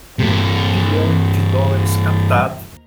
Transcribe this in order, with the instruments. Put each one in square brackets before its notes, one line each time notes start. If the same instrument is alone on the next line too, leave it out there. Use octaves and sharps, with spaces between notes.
[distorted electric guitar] G2 C3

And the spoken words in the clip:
um bilhão de dólares captado